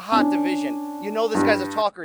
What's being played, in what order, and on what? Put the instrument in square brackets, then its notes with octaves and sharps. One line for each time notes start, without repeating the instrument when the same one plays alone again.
[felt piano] C#4 D4
[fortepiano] G2 G3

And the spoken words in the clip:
hot division, you know this guy's a talker.